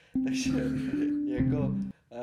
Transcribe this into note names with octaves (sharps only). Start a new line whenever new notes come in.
C4
D2 D3 C4
D4
E1 D2 C3 C4
G3